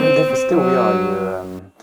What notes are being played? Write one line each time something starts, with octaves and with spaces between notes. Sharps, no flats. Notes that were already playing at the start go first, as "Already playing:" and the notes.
Already playing: C4
F#3